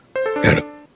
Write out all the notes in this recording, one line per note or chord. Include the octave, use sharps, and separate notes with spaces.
C5
A4
D4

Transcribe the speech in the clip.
Claro.